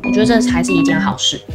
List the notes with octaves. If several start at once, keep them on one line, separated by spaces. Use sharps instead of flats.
B3
C#4
G3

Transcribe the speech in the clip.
我觉得这才是一件好事。